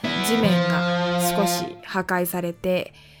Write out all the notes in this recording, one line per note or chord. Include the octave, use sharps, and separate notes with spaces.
B3 E4
F3